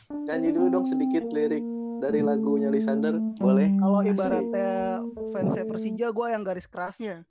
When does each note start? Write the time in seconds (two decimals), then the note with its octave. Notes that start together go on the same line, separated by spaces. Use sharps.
0.10 D4
0.33 C4
0.46 D4
0.58 C4
1.21 A#3
2.09 A3
3.41 G3
4.24 C4
4.30 A#3
5.17 A3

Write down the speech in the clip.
nyanyi dulu dong sedikit lirik dari lagunya Lisander, boleh? Kalau Asik. Fans Persija gue yang garis kerasnya.